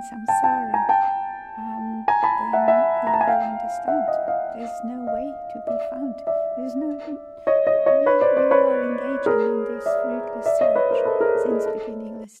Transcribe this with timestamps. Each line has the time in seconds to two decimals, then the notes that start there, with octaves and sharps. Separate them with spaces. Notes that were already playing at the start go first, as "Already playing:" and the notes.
Already playing: G5
0.28 G5 A5
0.44 G5 A5
0.74 G#5 A#5
0.89 G5 A5
2.08 G#5 A#5
2.23 A5 B5
2.53 E5 F#5
2.68 E5 F#5
3.07 A#5
3.14 A5
3.21 G#5
3.28 F5 G5
3.88 E5 F#5
4.08 D#5 F5
4.28 D#5 F5
5.07 D#5 F5
5.67 D5 E5
6.27 D5 E5
7.47 C#5 D#5
7.67 C#5 D#5
7.86 C#5 D#5
8.06 B4 C#5
8.21 C5 D5
8.37 C5 D5
8.51 B4 C#5
9.26 G#4 A#4
9.86 D5 E5
10.46 D5 E5
10.61 C#5 D#5
10.76 B4 C#5
10.91 A#4 C5
11.05 A4 B4
11.20 G#4 A#4
11.35 A4
11.51 G#4
11.66 A4